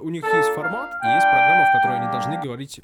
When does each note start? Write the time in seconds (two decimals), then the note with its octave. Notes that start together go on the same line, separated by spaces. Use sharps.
0.23 A#3 D4 F4 A4
0.63 F5
1.02 G3 D4 F4 G5
1.82 A#3 D4 G4